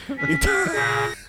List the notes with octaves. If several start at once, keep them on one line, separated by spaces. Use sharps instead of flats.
C#4 B6
A#2 C#3 G#4 A#6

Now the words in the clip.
Então,